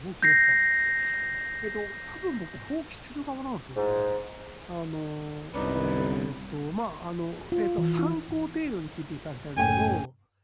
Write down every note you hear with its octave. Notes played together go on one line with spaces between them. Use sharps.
G6 A#6 C7
G#2
C2 F#2 G3 B3 C#4 D#4 B4 D5
F4
E3
E4
F#1 A2 G5 G#5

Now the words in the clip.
放棄しますか？えっと、多分僕、放棄する側なんですよね。あの、えー、っと、まあ、あの、え、っと、参考程度に聞いていただきたいんですけど、